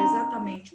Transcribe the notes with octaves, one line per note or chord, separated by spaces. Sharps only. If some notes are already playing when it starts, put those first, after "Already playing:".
Already playing: C4 D#4